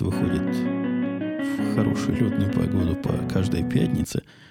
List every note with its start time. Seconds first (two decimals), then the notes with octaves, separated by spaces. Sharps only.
0.11 A2 F#3 B3 C#4
0.29 C#4
0.47 B3
0.66 C#4
0.84 B3
1.02 C#4
1.21 D#4
1.39 C#4
1.58 A2 G#3 B3 C#4
1.76 C#4
1.95 C#4
2.13 B3
2.32 C#4
2.49 B3
2.68 B3
2.79 D#4
2.87 C#4
3.05 E2 B2 F#3 A3 B3
3.41 B3
3.79 B3